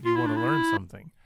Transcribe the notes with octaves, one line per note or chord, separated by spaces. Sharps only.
F4
E4
D4
E4